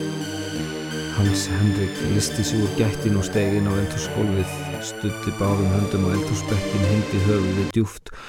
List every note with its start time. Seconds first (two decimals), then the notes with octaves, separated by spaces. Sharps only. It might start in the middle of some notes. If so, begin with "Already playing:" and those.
Already playing: G2 D#3 G6
0.21 F#6
0.56 D#2 D#3 F#6
0.91 G6
1.25 G2 D3 A6
1.95 D#2 D3 G6
2.30 A6
2.65 F#2 D3 G6
3.00 G6
3.34 D#2 D#3 A6
3.70 G6
4.04 F#2 D3 F#6
4.39 D#6
4.73 A2 F#6
5.10 D6
5.44 D#2 D3 D6
5.79 D6
6.14 G2 D#3 C6
6.48 D5
6.83 D#2 D3 C5
7.18 C5